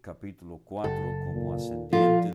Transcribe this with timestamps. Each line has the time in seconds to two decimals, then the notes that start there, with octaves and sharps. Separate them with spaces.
0.84 F#1 A4
1.34 A#2
1.93 A#2 F3 F4 A4